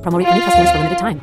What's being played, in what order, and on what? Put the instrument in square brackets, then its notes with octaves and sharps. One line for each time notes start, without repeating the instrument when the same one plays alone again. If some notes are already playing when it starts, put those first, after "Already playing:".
[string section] F4